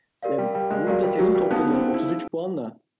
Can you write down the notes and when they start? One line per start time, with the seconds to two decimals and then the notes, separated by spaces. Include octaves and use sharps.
0.23 G4 A#4 D5 F5
0.38 G3
0.54 G3
0.71 G#3
0.87 F#3 G4 A#4 D5 F5
1.03 G3
1.19 F#3
1.35 G3
1.51 B3 D#4 G#4 C5 F5 A5
1.72 C4
1.94 E4